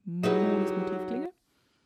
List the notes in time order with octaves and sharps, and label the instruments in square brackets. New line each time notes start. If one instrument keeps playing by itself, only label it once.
[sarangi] F#3 [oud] D#4 E4 B4 [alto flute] G4 [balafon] G#4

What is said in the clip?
Monis Motivklinge.